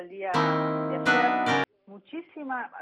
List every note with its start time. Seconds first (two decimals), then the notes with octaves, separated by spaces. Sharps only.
0.34 D#3 A#3 C4 D#4 E4
1.05 F#3 B3 D4 D#4 B4 E5
1.46 C#3 C#4 A#4 C5 D5